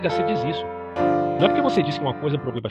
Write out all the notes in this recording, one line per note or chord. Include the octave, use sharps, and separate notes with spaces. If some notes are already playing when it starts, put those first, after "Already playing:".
Already playing: F2 G3
F4 A4
G2 D3 F3 D4 F4
D4 F4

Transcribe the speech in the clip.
Gasset diz isso. Não é porque você diz que uma coisa é um problema